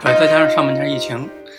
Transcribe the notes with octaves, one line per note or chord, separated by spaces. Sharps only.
D#4 F4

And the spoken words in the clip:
对，再加上上半年疫情。